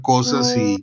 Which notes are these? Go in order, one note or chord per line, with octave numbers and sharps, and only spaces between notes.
B3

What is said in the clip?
cosas y